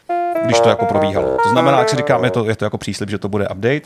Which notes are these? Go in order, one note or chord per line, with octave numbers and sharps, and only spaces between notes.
F4
E4
A#2
A#3
D#3
C2
A#4
E3
A3
D3
F#2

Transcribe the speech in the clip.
když to jako probíhalo. To znamená, jak si říkám, je to, je to jako příslip, že to bude update